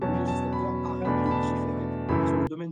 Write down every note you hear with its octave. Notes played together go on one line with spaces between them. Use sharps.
E2 B2 F#3 C#4 A5
A5
B5
E2 B2 A3 D4 B5
B5
A5
F#2 C#3 E3 A3 E4 B5